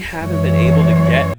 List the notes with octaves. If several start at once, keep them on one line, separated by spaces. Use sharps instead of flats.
F#2 E3 G#3 C#5